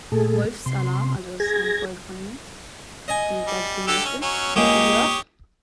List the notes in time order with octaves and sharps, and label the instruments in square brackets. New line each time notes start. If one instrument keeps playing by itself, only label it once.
[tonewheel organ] A#2 A3 G#4 A4
C3 C6
G#4 G#6 A#6
[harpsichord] D#5 G#5
[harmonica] G3
D3 G4 A4
C#4
F#3 C#4
[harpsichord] C#2 G#3 A#3 [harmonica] G4 C#5 D#6